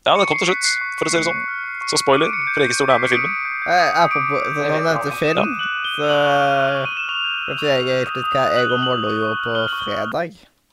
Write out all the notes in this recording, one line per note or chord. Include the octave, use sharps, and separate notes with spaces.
C#6 C#7
C#6 C7
F#6 B6
F#6 C7
C#6
C#6
C#6 C#7
C#6
F6
F6
C#6
C#6
D6 D#7
D7
D6 C#7
D7
G6
G6
D6
B6
D6 C7
C#7
D#6 D7
D#6
G6
G6
D#6
D#6
D6 D7
D6
G6
G6
D6
D6
D#6 D#7
D#6 E7
D#7
F#6
F#6 F#7
D#6
G7
D#6
F7
C#6 F#7
C#6
F6
F6
C#6
D#7
C#6 E7
C#6 F7
G6
E6
C#6
C#6
G6
D#6
D#6
F#6
F#6 F#7
D#6 G7
F#7
D#6
C#6
C#6
F6
F6 G7
C#6 F#7
G7
C#6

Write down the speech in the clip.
Ja, den kom til slutt, for å si det sånn. Så spoiler. Prekestolen er med i filmen. Eh, apropos, når du nevnte film, film, så eh, kan si jeg helt ut hva jeg og Mollo gjorde på fredag.